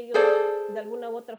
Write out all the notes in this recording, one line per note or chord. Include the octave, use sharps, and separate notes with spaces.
G#4 A4 C5 D5